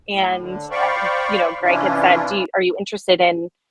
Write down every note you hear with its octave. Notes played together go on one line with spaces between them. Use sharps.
A2
D3
C5 D5 F5 G5 B5 C#6
C3 E3 C#4 D4 E4 F4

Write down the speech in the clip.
And uh, you know, Greg had said, "Do you, are you interested in